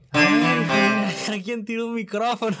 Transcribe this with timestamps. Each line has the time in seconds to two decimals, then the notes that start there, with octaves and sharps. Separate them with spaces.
0.14 D3
0.41 E3
0.69 C3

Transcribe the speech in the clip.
A ver, hijos de la ¿quién tiró un micrófono?